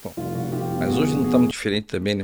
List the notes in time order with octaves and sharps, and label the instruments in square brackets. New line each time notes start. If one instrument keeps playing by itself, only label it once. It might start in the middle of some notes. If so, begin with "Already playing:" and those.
[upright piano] F1 [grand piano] F4
[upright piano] F1 [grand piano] F#4
[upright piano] F1 [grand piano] F4 G4
[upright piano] E2
[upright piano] B2 [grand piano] F#4 G#4
[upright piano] F1
[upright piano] B2 [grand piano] F#4 G#4